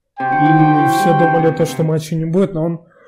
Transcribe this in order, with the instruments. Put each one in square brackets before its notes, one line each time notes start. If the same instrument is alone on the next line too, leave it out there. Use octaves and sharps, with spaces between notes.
[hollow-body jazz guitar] C3 [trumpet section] F#4 C5 G5
[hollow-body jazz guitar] D3
E3
D3
E3
G3
D3
C3
B2
B2
C3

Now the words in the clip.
И все думали то, что матча не будет, но он